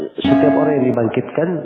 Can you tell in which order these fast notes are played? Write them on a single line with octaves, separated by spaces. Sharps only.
C#4 E5 F5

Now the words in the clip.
setiap orang yang dibangkitkan